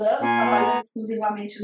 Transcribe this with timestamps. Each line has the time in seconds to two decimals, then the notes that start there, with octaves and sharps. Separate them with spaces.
0.21 A#2 G#5
0.45 B3 G#5
0.58 A#5